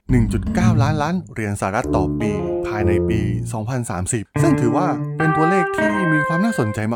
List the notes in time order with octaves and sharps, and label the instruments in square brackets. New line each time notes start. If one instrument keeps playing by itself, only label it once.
[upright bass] G1
F#2
A3
A2
G#2
[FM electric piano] D2
G#3
F3
F2
A#1
[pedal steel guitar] D3
G4
D#4
C5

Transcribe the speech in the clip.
1.9 ล้านล้านเหรียญสหรัฐต่อปี ภายในปี 2030 ซึ่งถือว่าเป็นตัวเลขที่มีความน่าสนใจ